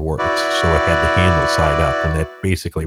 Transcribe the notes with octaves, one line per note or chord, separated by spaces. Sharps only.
E4 F#4 B4 D5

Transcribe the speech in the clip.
where it's so it had the handle side up, and that basically